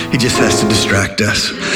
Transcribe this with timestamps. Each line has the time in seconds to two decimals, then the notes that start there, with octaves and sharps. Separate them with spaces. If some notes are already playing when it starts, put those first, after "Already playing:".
Already playing: A2 E3 B3
0.35 A2 G#3 C4 F4